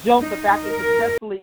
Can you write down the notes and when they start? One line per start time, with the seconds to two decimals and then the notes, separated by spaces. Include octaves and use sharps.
0.20 D#4
0.67 A#4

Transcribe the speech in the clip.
Joseph, after successfully